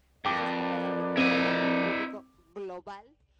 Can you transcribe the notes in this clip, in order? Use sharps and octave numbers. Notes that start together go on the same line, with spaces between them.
F2 A#4 B4 D5 G5 D6
C4 E4 D#5